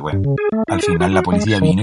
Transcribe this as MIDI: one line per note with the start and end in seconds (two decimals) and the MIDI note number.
0.12 0.23 43
0.24 0.36 49
0.38 0.49 68
0.52 0.63 57
0.68 0.81 64
0.83 0.96 68
1.00 1.08 66
1.12 1.25 66
1.32 1.44 56
1.47 1.59 92
1.62 1.71 51